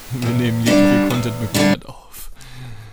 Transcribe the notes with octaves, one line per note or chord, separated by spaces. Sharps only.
E2
D3 G3 D4
E2
D3 G3 D4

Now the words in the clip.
Wir nehmen jegliche Content-Möglichkeit auf.